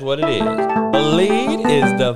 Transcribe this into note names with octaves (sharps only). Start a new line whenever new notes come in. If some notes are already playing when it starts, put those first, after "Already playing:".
E4 E5
A3
E5
G4
A5
A3
E4 G5
A3
G4
A3
B3 A5
G3 G5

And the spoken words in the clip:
what it is. Believe is the